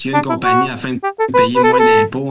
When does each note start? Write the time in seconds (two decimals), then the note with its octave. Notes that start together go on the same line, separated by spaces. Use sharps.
0.14 D4
0.29 E4
0.45 F#4
1.04 G4
1.19 A4
1.34 B4
1.56 B4
1.64 A4
1.73 B4
1.79 A4